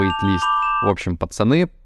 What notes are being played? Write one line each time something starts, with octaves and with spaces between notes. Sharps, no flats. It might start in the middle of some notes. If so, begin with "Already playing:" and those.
Already playing: A5 D6 G6
F7
G7
B5 D6 G6 F7
E7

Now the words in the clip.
waitlist. В общем, пацаны,